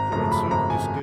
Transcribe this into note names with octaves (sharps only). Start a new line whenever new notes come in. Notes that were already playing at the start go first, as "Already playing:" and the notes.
Already playing: G#1 A#5
F#2 C#3 F3 A3 A#5
B5
G#1 A#5
G#5